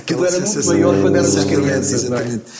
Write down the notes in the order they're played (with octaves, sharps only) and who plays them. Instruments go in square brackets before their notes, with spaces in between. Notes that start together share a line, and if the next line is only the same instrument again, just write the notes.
[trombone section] G2 C#3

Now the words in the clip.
Tudo era muito sensação- maior quando éramos Exatamente, crianças, é? exatamente.